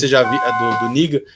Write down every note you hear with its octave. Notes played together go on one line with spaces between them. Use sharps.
F#5 C6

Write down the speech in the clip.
você já viu do, do Niga.